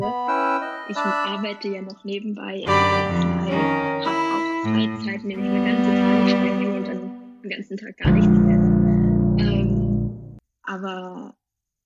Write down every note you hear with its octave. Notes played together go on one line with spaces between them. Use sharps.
B3 B5
C#4 E4 B4 G5 E6
D#5
D4 D5 E5 B5 E6 F#6
F#2 D3 G4 D5 B5
F2
D#3 C#4
E4
A2
G3 B3
A#1 D3 F3 G#3